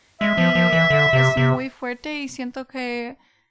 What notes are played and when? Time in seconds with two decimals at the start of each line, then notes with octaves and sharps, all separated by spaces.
0.21 G#3 E5
0.38 F3
0.55 F3
0.73 E3
0.90 D3
1.13 C3
1.37 C3